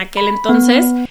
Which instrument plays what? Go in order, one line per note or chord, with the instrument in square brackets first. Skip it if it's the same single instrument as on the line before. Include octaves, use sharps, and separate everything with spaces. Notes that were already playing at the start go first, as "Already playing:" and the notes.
[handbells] B5
B3